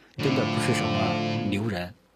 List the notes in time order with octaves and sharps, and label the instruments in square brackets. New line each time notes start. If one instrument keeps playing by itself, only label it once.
[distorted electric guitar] A2 [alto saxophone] D3 [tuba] F3